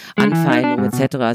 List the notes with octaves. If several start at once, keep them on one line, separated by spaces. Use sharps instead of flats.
G#3
E3
D#4
D4
G#2
B2